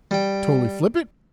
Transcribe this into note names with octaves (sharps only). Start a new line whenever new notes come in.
G3 G5